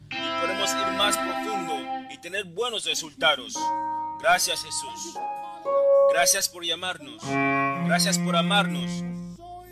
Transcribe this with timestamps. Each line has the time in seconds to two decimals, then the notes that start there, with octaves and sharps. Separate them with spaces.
0.12 C4 E4
3.55 D#4
4.29 A#5
5.15 G#5
5.65 C#5
7.24 C#3
7.77 F3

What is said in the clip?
y podemos ir más profundo y tener buenos resultados. Gracias Jesús. Gracias por llamarnos. Gracias por amarnos.